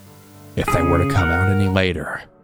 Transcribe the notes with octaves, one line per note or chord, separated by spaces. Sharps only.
C#3 G#4
A#4 F#5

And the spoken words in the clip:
If they were to come out any later,